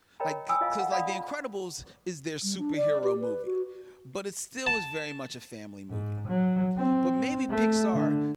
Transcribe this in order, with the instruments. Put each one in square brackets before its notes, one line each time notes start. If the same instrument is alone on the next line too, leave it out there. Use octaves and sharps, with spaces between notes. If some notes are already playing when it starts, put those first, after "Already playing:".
[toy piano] A#4 C#5 D#5 G5 A#5 B5
G5 G#5 B5 D#6 E6
F4 D#5 F5 G#5
A4 F#5
D5 F5 F#5 B5 D#6
F4
[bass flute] G3
D4
D5
G4
B4
F#4
[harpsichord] A5
[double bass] G#2
F#3
C4
A3
D3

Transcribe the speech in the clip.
like because like the incredibles is their superhero movie but it still is very much a family movie but maybe pixar